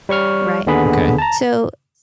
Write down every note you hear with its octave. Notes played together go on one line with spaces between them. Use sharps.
G3 C#5 C#6 F6
D#2 D3 B3 G#4 B5
A5 A#5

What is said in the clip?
Right. Okay. So